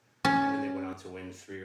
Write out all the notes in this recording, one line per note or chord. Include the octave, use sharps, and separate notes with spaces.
C#4